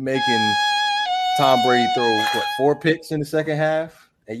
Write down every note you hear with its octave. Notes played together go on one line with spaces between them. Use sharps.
G#5
F#5
G#5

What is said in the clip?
making Tom Brady throw what four picks in the second half, and